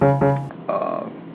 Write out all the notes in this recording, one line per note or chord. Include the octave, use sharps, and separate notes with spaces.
C#3
C#3